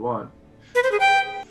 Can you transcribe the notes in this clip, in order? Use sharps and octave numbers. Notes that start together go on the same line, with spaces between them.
B4
C5
G#4
G5